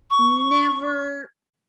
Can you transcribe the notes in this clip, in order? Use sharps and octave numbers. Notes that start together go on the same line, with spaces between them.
C#6